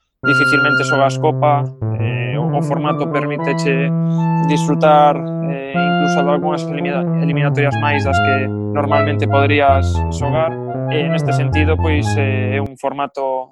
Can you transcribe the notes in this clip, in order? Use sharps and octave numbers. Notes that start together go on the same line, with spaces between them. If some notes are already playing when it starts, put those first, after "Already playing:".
C3 F6
A2
A2
B2
D3
E3
D3
E3
D3
E3
D3
E3 D6
D3
E3
D3 C6
E3 B5
A5
F3 F5
F3
E3
F3
F3
E3
D3
C3
A2 G#5
A5
G#2 G#5
F2
F5
G#2
E5
F5
F2 F5
E2 A5
B2 A5
C3
B2
B2 G#5
F5
C3
G#5
E3
E5
D3
C3 F5
F2 G#5
F2 A5
A2
G#2 G#5